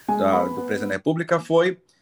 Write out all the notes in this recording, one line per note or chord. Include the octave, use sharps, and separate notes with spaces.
G#3 G#5
B3 B5
B3